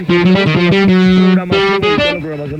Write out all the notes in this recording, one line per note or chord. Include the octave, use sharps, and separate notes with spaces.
F3
F#3
G3
D#3
F3
G3
F#3
G3
G#3
D4